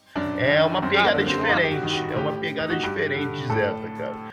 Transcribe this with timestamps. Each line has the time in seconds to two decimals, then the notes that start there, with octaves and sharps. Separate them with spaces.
0.16 F#2 D4
0.49 D#3
0.82 F#2 C4
1.05 A#3
1.16 D3
1.27 C4
1.49 G2 D#4
1.64 G4
1.72 F#4
1.83 D#3
1.93 F#4
2.16 A2 G4
2.58 D#4
2.70 F#4
2.83 G2 G4
3.16 D3
3.50 A2 A4